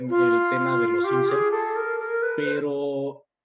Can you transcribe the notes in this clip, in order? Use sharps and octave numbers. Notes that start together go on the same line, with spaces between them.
F4
G4
G#4
A4
A#4
A#4
B4
C5